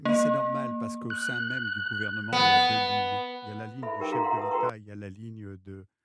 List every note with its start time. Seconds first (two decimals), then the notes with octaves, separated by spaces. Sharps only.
0.05 A#3
1.10 F#6
2.33 B3
3.82 E4 A4 E5 B5
3.99 D#4 G4 A#4 G5 D6
4.12 D4 F#4 A4 F5 A#5
4.24 E5 F#5 A#5 C6
4.37 B4 A5 D#6
4.51 F#4 A4 B4 G5 A#5 C#6